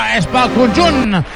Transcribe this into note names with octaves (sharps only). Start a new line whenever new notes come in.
A#2 G3 C4 D#5
D#2 D3 G3 C4 D5